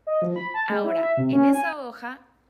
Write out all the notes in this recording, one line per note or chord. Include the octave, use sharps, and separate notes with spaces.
D#5
F3
B5
A5
G#3
E4
E5
C3
C#4
G#5